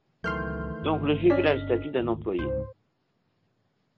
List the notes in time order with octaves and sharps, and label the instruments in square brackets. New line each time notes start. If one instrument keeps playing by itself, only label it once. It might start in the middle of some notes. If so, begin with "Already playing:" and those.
[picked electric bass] C#2 F#3 [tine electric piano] D#3 E3 A3 [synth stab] C6 F6 G6
[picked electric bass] G1
[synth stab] C#4 D4 [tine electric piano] D#5 F6 B6
[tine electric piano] G#1 D2
[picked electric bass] C#2 C3 [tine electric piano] G#2 [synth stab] C5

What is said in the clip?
Donc le juif il a le statut d'un employé.